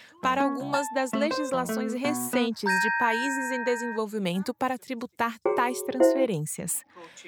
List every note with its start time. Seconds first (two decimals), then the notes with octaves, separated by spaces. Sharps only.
0.23 F#2
0.40 C#4
0.60 C#2
0.74 A5
1.13 A3
1.31 C5
1.53 F2
1.69 A3
2.05 B2
2.33 B3
2.66 A#5 G6 G#6 A#6 D#7
5.45 F#4 G#4 C#5 G5 A#5
6.00 E4 F#4 C5 E5 F#5